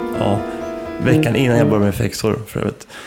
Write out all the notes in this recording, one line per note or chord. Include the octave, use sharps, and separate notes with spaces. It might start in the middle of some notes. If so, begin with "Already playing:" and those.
Already playing: G#3 A#3 B3 F4
E4
F4
E4
E4
D#3 F4
E4
D4
D3 D#4
D4